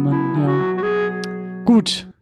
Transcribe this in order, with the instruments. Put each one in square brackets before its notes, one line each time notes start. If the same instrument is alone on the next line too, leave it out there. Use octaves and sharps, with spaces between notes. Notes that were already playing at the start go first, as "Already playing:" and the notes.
Already playing: [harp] F#3 B3
[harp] B2 [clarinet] E4
[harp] E2
[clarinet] F#4
[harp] F#3
[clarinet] F#4
[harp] F#3 [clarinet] G#4